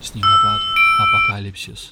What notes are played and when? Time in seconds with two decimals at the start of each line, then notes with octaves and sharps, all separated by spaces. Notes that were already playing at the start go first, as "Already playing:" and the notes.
0.23 E6
0.76 D7